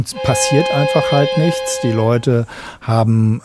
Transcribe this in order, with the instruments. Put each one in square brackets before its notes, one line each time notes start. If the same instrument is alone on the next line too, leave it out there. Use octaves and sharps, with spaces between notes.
[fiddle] C5 G#5